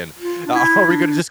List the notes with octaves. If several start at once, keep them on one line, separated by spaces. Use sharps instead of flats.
F4
D4
E4
D4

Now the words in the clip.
And uh, are we gonna just